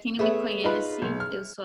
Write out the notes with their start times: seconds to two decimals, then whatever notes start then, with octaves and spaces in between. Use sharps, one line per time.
0.19 A3 B3 G#4 C#5 E5
0.64 D#4 F4 B4
1.02 B1
1.20 F6